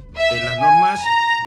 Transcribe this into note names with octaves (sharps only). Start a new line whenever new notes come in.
E5
G#5
A#5